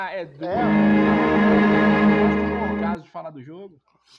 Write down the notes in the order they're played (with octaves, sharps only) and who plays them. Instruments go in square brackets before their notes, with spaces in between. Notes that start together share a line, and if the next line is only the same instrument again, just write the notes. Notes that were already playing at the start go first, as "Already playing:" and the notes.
[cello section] D#2 G#3 G#4